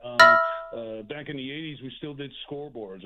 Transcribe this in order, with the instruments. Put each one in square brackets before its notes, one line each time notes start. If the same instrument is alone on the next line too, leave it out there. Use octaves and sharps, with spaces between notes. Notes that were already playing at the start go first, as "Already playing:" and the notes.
[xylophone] E5 B5 E6 F6 A6 A#6